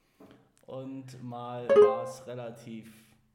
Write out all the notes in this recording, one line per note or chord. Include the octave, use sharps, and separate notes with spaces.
C#5
G#4
C5